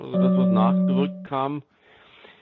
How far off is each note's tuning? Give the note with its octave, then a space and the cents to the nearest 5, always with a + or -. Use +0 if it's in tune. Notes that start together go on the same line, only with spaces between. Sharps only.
F#3 +0 D5 +0